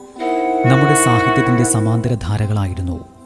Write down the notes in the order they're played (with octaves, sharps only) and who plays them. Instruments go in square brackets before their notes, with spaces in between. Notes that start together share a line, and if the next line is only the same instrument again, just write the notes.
[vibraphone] D#4 A#4 C5 [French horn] E4 [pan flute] F#5
[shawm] F#4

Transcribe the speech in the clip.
നമ്മുടെ സാഹിത്യത്തിന്റെ സമാന്തര ധാരകളായിരുന്നു